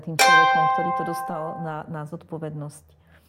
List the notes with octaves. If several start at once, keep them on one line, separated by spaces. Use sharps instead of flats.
C5 G5